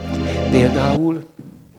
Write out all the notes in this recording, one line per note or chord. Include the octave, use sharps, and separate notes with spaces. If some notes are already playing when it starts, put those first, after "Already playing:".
Already playing: E2 C3 E3 G#3 C4 D5 F5
E5 G#5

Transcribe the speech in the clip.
például